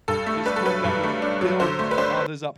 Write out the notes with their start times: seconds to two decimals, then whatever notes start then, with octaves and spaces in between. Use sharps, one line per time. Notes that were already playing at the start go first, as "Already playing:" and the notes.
0.08 G2 A4
0.26 A3
0.46 D4 B4
0.56 A4
0.65 F#3 B4
0.84 G2
1.03 A3
1.22 D4
1.41 F#3
1.60 D3 C5
1.79 A3
1.91 B4
1.98 D4 C5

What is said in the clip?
It's talk that will build others up.